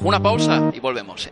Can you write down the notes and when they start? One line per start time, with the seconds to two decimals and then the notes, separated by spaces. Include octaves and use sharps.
0.01 G2
0.35 D#3 A#3 D#4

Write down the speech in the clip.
Una pausa y volvemos.